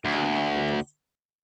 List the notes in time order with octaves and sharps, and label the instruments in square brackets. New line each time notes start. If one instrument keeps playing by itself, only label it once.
[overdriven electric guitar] D2